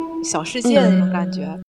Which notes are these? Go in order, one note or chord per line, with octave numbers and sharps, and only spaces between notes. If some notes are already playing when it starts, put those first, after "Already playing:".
Already playing: E4
F#3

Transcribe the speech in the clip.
小世界的那种感觉。